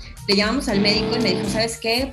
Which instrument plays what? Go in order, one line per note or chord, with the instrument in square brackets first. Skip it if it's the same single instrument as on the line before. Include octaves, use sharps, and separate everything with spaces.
[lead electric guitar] B2 D#3 [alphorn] A3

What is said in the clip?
le llamamos al médico y me dijo, ¿sabes qué?